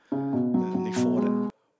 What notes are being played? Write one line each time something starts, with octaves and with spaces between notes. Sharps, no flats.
C#3
B2
F#3
F#3
B2
G#3